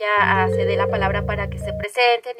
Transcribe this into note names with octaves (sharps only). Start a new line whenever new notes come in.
G2 F#3 G4
A4
C5
A#4
C5
D2 C3 F#3 D5
F#3 D#5